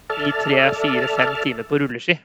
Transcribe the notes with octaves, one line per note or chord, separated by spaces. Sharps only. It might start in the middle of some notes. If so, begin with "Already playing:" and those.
A4 D5 E5 A5 F6